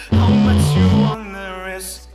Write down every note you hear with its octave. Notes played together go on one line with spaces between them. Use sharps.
F#2 A3
C#3 G#3
F2
D3
F#2 F#3
D3 G#3